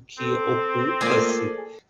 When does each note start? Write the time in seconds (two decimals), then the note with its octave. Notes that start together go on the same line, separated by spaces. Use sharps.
0.18 C4 A4 D6
1.01 F3 A#3 G#4 A4 D5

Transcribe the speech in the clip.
que ocupa-se